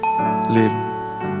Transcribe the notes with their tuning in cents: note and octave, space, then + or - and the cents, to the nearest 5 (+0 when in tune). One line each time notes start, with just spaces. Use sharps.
A5 +5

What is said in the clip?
Leben